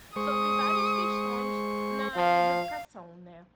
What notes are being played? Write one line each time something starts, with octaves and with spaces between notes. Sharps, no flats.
G#3 C5 C#6 D#6
F3 F5